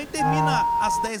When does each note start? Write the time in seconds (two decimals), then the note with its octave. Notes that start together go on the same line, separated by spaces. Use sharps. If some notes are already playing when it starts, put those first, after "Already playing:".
0.18 D#3 G#5
0.36 A#5
0.52 A#5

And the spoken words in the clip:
e termina às dez